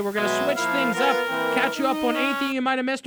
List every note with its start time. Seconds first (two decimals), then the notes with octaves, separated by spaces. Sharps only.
0.17 B2 F#3 G#3 E5
0.56 F3 A#3 E4 F5
0.94 B3 F4 A#4
1.28 E3 A#3 C4
1.77 D#4 D#5
2.15 C#4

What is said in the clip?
We're going to switch things up, catch you up on anything you might have missed